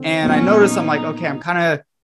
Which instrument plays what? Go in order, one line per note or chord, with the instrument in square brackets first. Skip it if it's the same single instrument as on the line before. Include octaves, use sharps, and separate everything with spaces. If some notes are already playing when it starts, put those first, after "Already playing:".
Already playing: [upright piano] D3 C4
[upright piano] A#2 F#3 B3 [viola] C#4
[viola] D#4